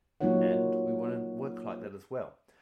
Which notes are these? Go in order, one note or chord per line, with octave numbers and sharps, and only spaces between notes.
F#3 A#3 D#4 F4 C#5 F#5